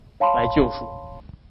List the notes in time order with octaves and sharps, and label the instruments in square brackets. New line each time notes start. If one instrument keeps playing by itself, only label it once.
[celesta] C#5 F5 A5 B5 C6